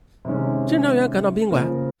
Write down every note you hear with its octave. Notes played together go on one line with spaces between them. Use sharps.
C3 D#3 G#3 C#4
C#3 F3 A#3 F4 A#4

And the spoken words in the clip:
侦查员赶到宾馆，